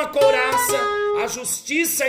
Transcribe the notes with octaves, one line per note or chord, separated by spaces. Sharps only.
A4
B4
G#4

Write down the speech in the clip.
a couraça, a justiça